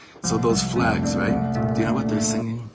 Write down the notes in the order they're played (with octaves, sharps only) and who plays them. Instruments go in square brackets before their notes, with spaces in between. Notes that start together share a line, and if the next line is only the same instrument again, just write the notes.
[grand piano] C2 [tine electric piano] F3
[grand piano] C2 [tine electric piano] G3
[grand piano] F2 [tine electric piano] A3
[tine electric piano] A#3 [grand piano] D4
[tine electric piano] G3
[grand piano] C2 [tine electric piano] A3
[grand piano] A#2 [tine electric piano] A3
[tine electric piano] A3
[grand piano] D3 [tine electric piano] A#3
[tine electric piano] A3
[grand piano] D3
[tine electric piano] A3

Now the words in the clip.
so those flags, right? Do you know what they're singing?